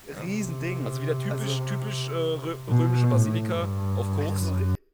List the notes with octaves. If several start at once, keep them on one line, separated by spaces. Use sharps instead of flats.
C3
B2
A2
G2
F#2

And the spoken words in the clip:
Ja. Riesending. Also wieder typisch, Also- typisch äh, rö römische Basilika auf Koks. so, ri-